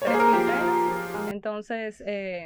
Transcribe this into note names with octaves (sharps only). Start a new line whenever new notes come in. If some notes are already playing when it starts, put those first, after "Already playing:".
C#5
A#3 C5
G#4
A#4
F3 G4
F4
F3
F3
G#3